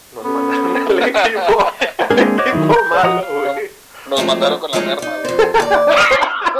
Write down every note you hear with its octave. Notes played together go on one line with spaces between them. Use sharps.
B3 C#4 A4
G#3 A#3 C4 D4 G#4
F#4 C5 C#5 D#5 D6
D#3 F#3 A3 D#4 E4
G6
F3 D#5 F#5 A#5 D#6
F5
F3 F#3 G#3 A3 C4
F3 F#3 G#3 A3 C#4 D#4
D#4 D5
F2 C5
D#2 D5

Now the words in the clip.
Nos mandaron al equipo, al equipo malo, güey. Nos mandaron con la merma, güey.